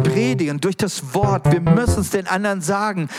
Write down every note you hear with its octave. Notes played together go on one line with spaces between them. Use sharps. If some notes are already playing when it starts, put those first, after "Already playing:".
Already playing: C3
C3
D3
E3
F2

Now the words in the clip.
Predigen durch das Wort. Wir müssen es den anderen sagen.